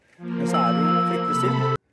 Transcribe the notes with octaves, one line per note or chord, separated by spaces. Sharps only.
F3 A#3
E6
C3 A4 B5